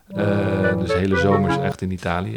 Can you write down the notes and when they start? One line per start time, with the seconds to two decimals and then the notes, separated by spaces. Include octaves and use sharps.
0.10 A2 E3 G3
0.62 B4 D5
0.87 A4 C#5
1.13 C#3 F#3 G4 B4
1.31 F#4 A4
1.47 C#4 E4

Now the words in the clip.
dus hele zomers echt in Italië.